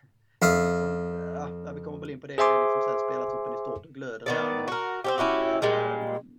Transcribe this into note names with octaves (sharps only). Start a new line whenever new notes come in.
F2 E5 F5 D#6
G#4 C5 E5 G#5 C6 D6
D#3 B3 D5
F#4 A#4
C4 C#4 G4
C#4 E4 F#4 G4
A#2 G3 G#3